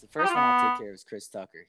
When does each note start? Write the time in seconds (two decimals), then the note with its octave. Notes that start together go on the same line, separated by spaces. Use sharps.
0.19 D#4
0.24 G4
0.29 F4
0.35 B3